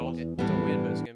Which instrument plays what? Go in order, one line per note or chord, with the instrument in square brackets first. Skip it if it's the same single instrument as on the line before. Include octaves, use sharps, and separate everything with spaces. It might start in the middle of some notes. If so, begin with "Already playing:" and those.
Already playing: [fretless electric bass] E2
[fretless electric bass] F2 [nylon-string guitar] A2 E3 G3 B3
[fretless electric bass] E2
F2
G2